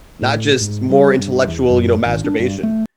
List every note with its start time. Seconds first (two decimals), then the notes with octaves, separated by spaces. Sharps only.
0.22 A2
0.61 G#2
0.90 G3
1.18 G2
1.47 E2
1.70 F#2
2.06 G#1
2.24 D4
2.39 G2
2.63 A3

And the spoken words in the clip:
not just more intellectual, you know, masturbation.